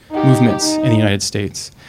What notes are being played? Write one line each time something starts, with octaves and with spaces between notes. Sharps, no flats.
D#4 G4
D#4